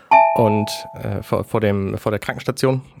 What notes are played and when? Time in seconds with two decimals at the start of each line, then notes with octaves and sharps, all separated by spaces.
0.11 E5 G#5 A5